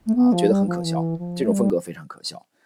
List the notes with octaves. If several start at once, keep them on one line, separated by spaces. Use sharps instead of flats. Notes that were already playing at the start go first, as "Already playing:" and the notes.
A3
B3
F3
G3
F3
E3
F3
A3
G3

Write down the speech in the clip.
啊，觉得很可笑。这种风格非常可笑，